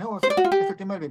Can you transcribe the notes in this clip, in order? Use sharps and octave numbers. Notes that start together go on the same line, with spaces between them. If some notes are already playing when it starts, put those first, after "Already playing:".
C5
D5
F#4
F4
G4